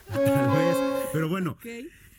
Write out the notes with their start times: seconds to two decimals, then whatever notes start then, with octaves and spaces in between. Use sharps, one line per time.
0.14 C#4 C#5
0.49 C5